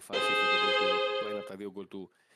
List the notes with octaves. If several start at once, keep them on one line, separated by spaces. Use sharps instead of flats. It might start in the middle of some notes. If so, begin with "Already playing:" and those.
G#4 C5